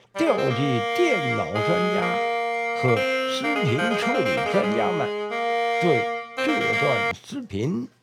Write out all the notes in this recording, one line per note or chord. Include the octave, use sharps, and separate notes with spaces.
G3
G#3
C4
A#3
G#3
A#3
A#3
C4
A#3
G#3
G#3
F3
G#3
A#3
C4
C4
A#3
G#3
G3
G#3
A#3
C4
A#3
A#3
A#3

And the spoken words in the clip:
调集电脑专家和视频处理专家们，对这段视频